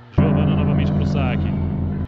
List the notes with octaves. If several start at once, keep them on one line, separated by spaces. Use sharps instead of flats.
E1 F2 D3 G3